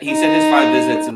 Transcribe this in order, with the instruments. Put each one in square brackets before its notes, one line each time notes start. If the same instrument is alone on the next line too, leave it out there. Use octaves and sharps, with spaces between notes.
[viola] D#4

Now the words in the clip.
he said his five visits, and